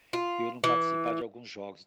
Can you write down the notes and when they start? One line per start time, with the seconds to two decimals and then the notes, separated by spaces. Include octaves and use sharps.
0.13 F4
0.64 E3